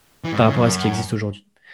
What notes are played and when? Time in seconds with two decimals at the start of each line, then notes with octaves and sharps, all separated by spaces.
0.24 E3
0.32 G#2
0.40 A2
0.48 C#3
0.56 F#2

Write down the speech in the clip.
par rapport à ce qui existe aujourd'hui?